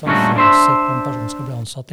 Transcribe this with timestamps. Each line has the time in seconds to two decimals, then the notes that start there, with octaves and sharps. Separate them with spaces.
0.06 G2 A#2 A3 C#4 D#4 F#4
0.36 D4 C5 E5